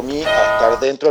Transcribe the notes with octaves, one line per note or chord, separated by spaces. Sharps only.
A2 D#5